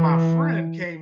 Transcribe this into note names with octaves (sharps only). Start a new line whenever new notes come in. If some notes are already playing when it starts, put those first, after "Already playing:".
Already playing: E3